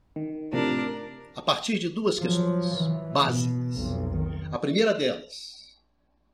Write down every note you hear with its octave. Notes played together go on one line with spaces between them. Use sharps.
D#3
A2 C3 F3 D4 A#4
F3 F#3
E3
B2
F1 B1
D#3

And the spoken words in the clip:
A partir de duas questões básicas. A primeira delas,